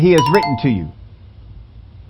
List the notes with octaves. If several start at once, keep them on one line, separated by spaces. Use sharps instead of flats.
B5
A#5
A5
F5